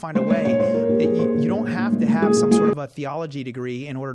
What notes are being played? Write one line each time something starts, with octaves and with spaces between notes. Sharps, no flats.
G#3 C5
G#3 C#5
A#2 C#5
A#2 C5
A#2 A#4
A#2 G4
A#2 G#4
A#2 C5
A#2
A#2
A#2
A#2
G#3
G#3
G#3 G#4
A#2
G#3 G#4